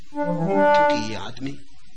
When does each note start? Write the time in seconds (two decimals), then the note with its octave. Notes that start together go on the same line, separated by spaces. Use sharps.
0.15 D4
0.24 F3
0.34 E3
0.43 G3
0.52 D4